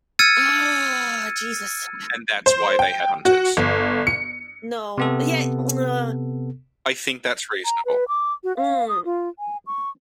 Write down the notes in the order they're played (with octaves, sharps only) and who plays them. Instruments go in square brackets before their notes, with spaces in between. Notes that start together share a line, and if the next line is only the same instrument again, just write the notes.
[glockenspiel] E6 F6 G#6 A6 C#7 D#7
[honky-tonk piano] C5
G5
F#4
G1
C#7
[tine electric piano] C3 B3 A4
[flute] A#5
B4
D6
F#4
F5
D#6
F4
G#5
C#6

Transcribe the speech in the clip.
Oh Jesus! and that's why they had hunters? No, yeah. Uh, I think that's reasonable. Mm.